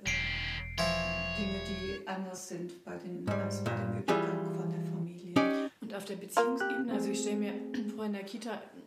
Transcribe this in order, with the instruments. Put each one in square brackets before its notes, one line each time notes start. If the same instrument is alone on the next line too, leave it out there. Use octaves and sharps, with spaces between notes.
[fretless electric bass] E1 [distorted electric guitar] D#3 C#4 [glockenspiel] C7 D7
[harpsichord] E3 F3 E4 [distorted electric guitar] C#5
[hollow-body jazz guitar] G#2 G3
G2 A#2
E3 G3 F4 G4 G#4
C#4 D#4 G4 D5
[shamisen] A#3 F4
[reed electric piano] G4 F#6
A3 C4 G#4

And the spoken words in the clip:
äh, Dinge, die anders sind bei den, als bei dem Übergang von der Familie. Und auf der Beziehungsebene, also ich stelle mir vor, in der Kita